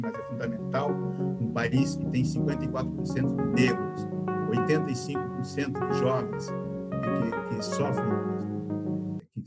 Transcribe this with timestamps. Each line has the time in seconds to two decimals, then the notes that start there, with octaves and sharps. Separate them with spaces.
0.04 A#4
0.14 C#2 C#5
0.29 C#3 F#3
0.43 C#2
0.59 C#3 F#3
0.73 C#2 A#4
0.88 C#3 F#3 F#4
1.03 C#2
1.18 C#3 F#3
1.32 D#2
1.47 D#3 F#3
1.63 D#2
1.77 D#3 F#3 C#4
1.91 D#2
2.06 D#3 F#3
2.21 D#2
2.36 D#3 F#3
2.50 D#2 D#4
2.64 C#3 F#3
2.79 D#2
2.94 C#3 F#3
3.09 D#2 C#4
3.24 C#3 F#3 A#3
3.39 D#2 G#4
3.53 C#3 F#3 F#4
3.68 G#2 F#4
3.83 D#3 F#3
3.98 G#2
4.12 D#3 F#3
4.28 G#2 F#4
4.42 D#3 F#3
4.56 G#2 F#4
4.72 D#3 F#3
4.87 F#2
5.01 C#3 F#3
5.15 F#2 F#4
5.30 C#3 F#3
5.45 F#2
5.60 C#3 F#3
5.75 F#2 G#4
5.82 F#4
5.90 C#3 F#3 G#4
6.04 C#2
6.19 C#3 F#3
6.33 C#2 A#4
6.48 C#3 F#3 C#5
6.63 C#2
6.77 C#3 F#3
6.92 C#2 D#5
7.03 D#5
7.07 C#3 F#3 C#5
7.21 G#2 A#4
7.32 A#4
7.37 F#3 G#4
7.52 G#2
7.59 D#5
7.66 F#3
7.72 C#5
7.80 G#2 A#4
7.96 F#3 G#4
8.10 G#2 F#4
8.26 F#3
8.40 G#2
8.54 D#3 F#3
8.69 G#2 D#4
8.84 D#3 F#3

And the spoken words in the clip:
mas é fundamental, um país que tem 54% de negros, 85% dos jovens que, que, que, sofrem, que